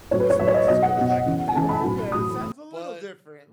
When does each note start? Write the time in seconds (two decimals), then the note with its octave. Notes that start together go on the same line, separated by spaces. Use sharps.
0.11 A2 F#3 C#5
0.20 B4
0.30 C#5
0.39 A2 F#3 E5
0.48 C#5
0.54 D#5
0.68 B2 F#3 D#5
0.82 F#5
0.97 B2 F#3
1.26 C#3 E3
1.48 G#5
1.55 C#3 E3 A5
1.69 B5
1.83 A2 F#3
2.12 A2 F#3 D#6